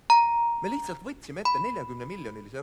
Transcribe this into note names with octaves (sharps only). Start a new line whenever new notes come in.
A#5
B5